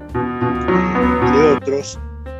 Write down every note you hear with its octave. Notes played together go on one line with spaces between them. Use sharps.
B2
B2
F#3
B3
B2